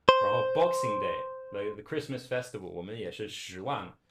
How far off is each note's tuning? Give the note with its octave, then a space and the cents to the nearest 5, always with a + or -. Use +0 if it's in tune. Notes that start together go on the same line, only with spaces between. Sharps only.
C5 +0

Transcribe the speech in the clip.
然后 Boxing Day 来 The Christmas Festival 我们也是十万，